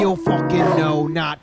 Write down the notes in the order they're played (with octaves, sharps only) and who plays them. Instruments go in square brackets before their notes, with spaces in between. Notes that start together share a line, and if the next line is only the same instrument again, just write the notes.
[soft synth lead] E4
[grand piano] C#3 E3 A#3 D#4 [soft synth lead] F#4
[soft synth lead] E4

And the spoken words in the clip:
you'll fucking know not